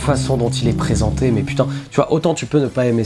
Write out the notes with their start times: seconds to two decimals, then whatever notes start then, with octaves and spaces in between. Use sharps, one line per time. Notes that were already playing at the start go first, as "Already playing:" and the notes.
Already playing: C#2
0.09 C3
0.37 C3
0.65 C#2 D#3 F#3
0.93 C#2
1.21 C#3
1.49 C#3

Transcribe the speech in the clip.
façon dont il est présenté, mais putain, tu vois, autant tu peux ne pas aimer